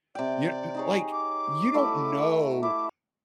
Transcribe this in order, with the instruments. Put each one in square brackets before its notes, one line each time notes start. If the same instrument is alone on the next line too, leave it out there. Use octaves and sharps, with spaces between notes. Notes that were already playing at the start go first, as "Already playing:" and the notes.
[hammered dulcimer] C3 G5 [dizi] D5
[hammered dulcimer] D#4 G#4 C#5
[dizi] D6
[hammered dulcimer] A3 E4 F#4
[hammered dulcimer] E4 [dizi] D6